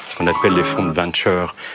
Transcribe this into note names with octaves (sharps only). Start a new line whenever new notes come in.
A5
B5
C#6
D#6
D#3 G#3 C#4 E6
D#6